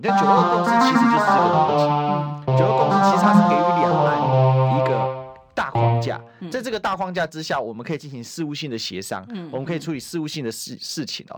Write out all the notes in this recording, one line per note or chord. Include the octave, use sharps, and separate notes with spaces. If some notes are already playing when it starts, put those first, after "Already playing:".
G3
G3
F3
F3
A#3
C4
A#3
A#3
G#3
G3
F3
D#3
D3
C3
C3
C3
D3
G3
G3
F3
G#3
F3
F3
F3
D#3
D3
D3
C3
C3
A#2